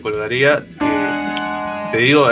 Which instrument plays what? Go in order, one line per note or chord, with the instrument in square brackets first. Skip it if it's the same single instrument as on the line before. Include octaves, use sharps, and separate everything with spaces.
[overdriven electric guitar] G#3 [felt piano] D4 [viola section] F#5